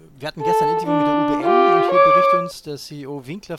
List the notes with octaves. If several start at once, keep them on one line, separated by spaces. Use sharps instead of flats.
A4
D4
F4 G4
C#5 D6